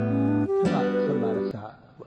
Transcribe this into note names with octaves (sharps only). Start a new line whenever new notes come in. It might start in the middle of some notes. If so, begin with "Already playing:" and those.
Already playing: A2 G3 B3
C#4
D4
G4
G3 B3 D4 F#4
B4
B4
A4
A4
G4